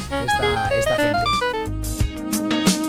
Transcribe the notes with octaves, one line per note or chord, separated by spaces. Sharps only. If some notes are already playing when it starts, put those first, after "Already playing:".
C#4
G#5
G#4
G5
C#5
D#5
D4
F5
D6
B4
A4